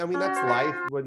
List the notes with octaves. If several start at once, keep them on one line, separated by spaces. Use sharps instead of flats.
C#4
F#4
C5
F4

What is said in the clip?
I mean, that's life when